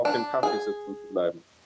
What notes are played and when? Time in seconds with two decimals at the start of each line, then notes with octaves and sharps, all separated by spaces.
0.05 D4
0.43 G#4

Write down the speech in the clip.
auf dem Kaffee sitzen zu bleiben.